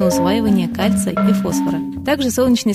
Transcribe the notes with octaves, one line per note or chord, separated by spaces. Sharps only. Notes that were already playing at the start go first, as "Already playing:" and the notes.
Already playing: C5 D#5
C#4
A#3
G3
G3
C#4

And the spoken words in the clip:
на усваивание кальция и фосфора. Также солнечный